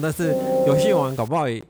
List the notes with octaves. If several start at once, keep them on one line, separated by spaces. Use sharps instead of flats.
F#2 D#3 G3 C4